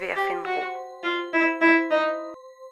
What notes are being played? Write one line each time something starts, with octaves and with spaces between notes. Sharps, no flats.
G4
F#4
F4
E4
E4
D#4